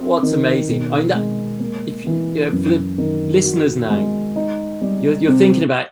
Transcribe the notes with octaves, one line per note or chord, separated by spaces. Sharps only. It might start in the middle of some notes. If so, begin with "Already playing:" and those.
Already playing: C4
D#3
B2
G#3
A#3
E3
F#2
D#3
F#4
G#3
D#4
G3
C3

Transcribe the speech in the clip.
what's amazing i mean that if you know for the listeners now you're, you're thinking about